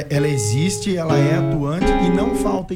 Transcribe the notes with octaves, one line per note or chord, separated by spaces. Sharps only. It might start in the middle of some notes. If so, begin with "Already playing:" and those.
G#4
C#3 C#4 E4
G3 C4 C#4 G4 G#4